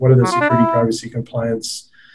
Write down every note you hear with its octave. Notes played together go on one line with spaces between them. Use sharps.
F#3
F4
D4
E4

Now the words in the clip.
What are the security, privacy, compliance